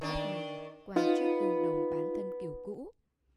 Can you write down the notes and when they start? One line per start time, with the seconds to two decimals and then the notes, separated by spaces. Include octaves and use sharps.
0.01 D#3 D4
0.96 B3 D#4 F4